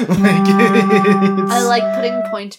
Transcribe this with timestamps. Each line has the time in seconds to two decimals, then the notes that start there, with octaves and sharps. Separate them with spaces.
0.17 G3 G4
1.77 E5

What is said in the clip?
like, it's, I like putting point